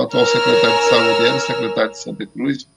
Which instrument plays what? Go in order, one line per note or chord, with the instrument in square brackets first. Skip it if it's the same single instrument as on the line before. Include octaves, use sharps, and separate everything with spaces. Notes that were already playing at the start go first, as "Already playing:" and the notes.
[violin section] A#4 C#5 G#5 A#5 E6 F6